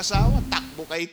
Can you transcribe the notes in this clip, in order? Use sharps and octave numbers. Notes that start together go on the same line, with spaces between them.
A2
A#2
F3
C4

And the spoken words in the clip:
asawa, takbo kay